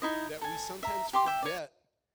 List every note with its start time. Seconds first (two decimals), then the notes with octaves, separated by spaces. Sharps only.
0.02 D#4 E4 D#5
0.41 A4 G#5
0.83 E5 A#5
1.13 G4 C6 D6
1.26 E5 G5
1.42 C#5 D5